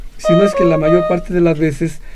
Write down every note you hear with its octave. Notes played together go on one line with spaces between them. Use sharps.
D#5
C#5
D#5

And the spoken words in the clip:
si no es que la mayor parte de las veces,